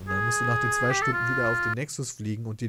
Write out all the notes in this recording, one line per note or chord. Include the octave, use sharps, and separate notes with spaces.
G#4
G4
A4
F4